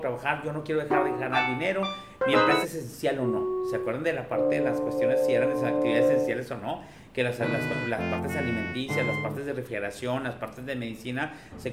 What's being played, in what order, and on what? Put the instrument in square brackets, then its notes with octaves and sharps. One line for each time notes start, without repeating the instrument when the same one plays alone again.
[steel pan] D#4 F#4 G4
F#5 A5 D6 E6
D6
C5
D#4 G#4 B4 C5 D#5 E6
E4 F#5 E6
[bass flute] F#4
[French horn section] D3 D4 C5
[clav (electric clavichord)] B2 D3 D#3 [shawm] B4
[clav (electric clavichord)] F2 A3 [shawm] F4
[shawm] F#4
[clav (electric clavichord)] G#2 D3 [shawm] C6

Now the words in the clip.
trabajar, yo no quiero dejar de ganar dinero, mi empresa es esencial o no. ¿Se acuerdan de la parte de las cuestiones si eran actividades esenciales o no? Que las, las, las partes alimenticias, las partes de refrigeración, las partes de medicina se